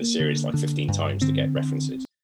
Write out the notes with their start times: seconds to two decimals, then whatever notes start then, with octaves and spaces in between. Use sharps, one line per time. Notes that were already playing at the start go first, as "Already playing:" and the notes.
Already playing: A#3
0.20 D3
0.54 D3
0.88 G2
1.22 D3 C4
1.56 D3